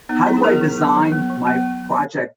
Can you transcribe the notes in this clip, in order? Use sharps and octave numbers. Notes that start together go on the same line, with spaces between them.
B3 D#4
F#3 E4
G#4
B3 A#4
F#3
B3
F#3
B3
F#3
B3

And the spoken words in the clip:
how do I design my project,